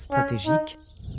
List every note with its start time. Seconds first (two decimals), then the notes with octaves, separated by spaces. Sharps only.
0.11 C#4
0.46 D#4